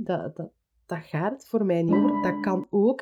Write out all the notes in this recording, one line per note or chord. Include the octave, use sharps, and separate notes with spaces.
G#3 D4 B5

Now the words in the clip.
Dat, dat, dat gaat het voor mij niet over. Dat kan ook.